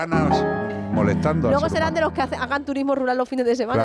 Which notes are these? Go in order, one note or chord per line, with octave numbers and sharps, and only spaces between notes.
E1 B1 D#3 C#4 C#6
G#4 C#5 D#5 E5 G#5
E2 G2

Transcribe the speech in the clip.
ranas mm, molestando al Luego ser serán humano. de los que hace- hagan turismo rural los fines de semana.